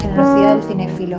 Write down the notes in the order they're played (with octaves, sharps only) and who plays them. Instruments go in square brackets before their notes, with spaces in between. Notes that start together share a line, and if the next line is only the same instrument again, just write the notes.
[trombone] C#4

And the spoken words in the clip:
generosidad del cinéfilo,